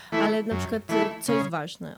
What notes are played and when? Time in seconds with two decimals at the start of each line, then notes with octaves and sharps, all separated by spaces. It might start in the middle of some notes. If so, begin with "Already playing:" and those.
0.12 E3 A3 E4
0.51 F#2
0.89 E3 A3 E4
1.28 C#3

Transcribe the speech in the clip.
ale na przykład y, co jest ważne?